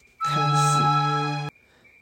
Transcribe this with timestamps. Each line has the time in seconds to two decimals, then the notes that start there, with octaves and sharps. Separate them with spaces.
0.21 D3 G#5 E6